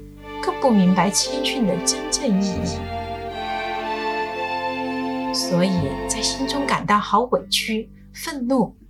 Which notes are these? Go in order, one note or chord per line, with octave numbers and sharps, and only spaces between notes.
D4 A4 D5
D5
A3 C4 G4 C5
D5
A#3 D4 G4 D#5
F5
A3 D4 F4 A4 G5
A5
C4 F4 A4 A5
A5
A3 C4 F4 A4 A#5
A#5
A3 C4 G4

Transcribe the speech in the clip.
更不明白谦逊的真正意义。所以在心中感到好委屈、愤怒、